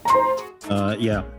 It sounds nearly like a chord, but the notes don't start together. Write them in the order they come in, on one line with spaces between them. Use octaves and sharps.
A#5 C6 C5